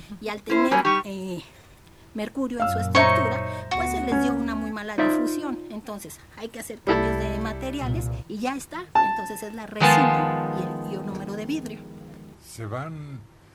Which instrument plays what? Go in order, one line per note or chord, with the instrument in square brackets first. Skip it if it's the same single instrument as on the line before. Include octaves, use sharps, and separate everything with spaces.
[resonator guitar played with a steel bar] C#4 C5 [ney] E4
[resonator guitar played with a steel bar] F#3 G3 A#3 [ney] G#5
[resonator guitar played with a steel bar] G3 D#4 G4 [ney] C#6
[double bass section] F#2 A#2 [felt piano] F5 E6
[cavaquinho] D#4 C#5 C#6 [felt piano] C5 E5 A#5
[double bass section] D2 B3 [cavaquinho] F#4
[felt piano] C#4
[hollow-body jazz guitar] D#4 F4 C5 D5 E5
[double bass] C2 [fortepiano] G3 E4 A4
[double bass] C2 A#2
[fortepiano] A5
[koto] D#3 F3 G#3 B3 F4 A5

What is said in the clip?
Y al tener eh, mercurio en su estructura, pues se les dio una muy mala difusión. Entonces hay que hacer cambios de materiales y ya está. Entonces es la resina y el ionómero de vidrio. Se van